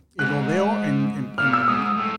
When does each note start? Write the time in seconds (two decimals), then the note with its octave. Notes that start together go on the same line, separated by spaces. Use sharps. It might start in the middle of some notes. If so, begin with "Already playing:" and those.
0.19 G#2 F#6
1.38 A#2 F6
1.53 E6
1.68 G#2 D#6
1.98 A2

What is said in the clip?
y lo veo en, en- en- en